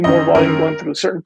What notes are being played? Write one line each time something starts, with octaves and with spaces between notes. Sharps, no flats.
F#2 D#3 D#5
F#2 D#3 A#4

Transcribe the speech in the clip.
more volume going through certain